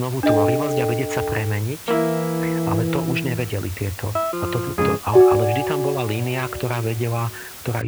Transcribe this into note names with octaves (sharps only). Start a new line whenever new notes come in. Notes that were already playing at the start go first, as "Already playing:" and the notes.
D4 A4 D#5 G5
E3 A#3 E4
E5
F3
F2 G#2 C#3 G#4
F#4 D5 G#5